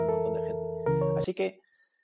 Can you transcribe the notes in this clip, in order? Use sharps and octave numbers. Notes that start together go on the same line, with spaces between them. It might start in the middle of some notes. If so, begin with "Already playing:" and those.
Already playing: F2 E3 A#4 E5
A4
C#2 C#3 E3 A#4
C#5